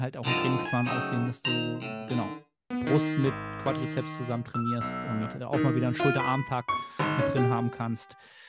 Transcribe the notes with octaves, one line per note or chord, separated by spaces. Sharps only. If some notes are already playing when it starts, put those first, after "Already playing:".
C2 D3 D#3 F3 A5 A#5
G#5
C#3 F#3 A3 C4 D#4
D#3 C5 A#5
A2
D3 D#3
B3
D#3
G#1
D#3
E6
B1
D#3
F4
B4
C#6
G#1
C#4
G4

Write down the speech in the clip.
halt auch ein Trainingsplan aussehen, dass du, genau, Brust mit Quadrizeps zusammen trainierst und ja. auch mal wieder einen Schulterarmtag mit drin haben kannst.